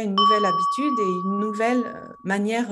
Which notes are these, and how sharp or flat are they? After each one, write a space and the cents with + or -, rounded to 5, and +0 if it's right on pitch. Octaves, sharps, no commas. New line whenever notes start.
C#6 +40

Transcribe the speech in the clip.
une nouvelle habitude et une nouvelle euh, manière